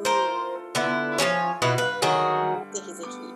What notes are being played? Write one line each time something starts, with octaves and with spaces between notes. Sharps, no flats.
A#4 C5
D3 B3 E4
F3 F#3 C#4 C#5
B2 E4 F#4 B4
B4
D#3 F#3 F#4 G#4